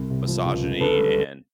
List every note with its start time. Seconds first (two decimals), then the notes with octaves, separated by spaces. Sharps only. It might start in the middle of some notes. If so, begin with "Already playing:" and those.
Already playing: C2
0.10 C3
0.27 F3
0.45 C#2
0.63 C#2
0.81 D3 A4 B4
0.98 G3